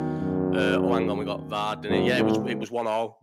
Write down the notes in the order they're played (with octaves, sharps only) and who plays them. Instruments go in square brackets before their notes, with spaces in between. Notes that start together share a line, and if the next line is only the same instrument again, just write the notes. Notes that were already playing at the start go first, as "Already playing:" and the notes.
Already playing: [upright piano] E2 D#3 F#3
[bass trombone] F#2
[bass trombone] F#2 [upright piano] C#3 G#3 B3 E4
[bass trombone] A2